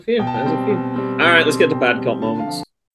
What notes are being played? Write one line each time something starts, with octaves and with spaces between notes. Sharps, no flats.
B2 G5
A5
G5
G3 C4
B2
G3 C4
B2 D6
C6
G3 C4
B2 G5
G3 C4
D3 A5
F5
F3